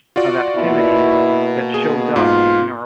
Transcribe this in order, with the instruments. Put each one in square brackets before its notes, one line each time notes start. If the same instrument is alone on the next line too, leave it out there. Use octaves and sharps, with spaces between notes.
[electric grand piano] F4 F#4 D5
[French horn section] B2 A#3 B3 [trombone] E4
[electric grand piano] G#4
[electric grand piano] G#2 [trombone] F4